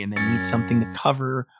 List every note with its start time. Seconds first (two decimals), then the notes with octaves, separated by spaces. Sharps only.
0.16 F#2 C#4 A6 C#7